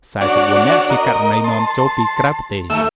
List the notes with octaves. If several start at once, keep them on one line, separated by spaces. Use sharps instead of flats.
D4 F#4 C#5 D5
A#4 D#5
A5 C6
D#2 A3 E5 E6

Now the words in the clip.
44អ្នកជាករណីនាំចូលពីក្រៅប្រទេស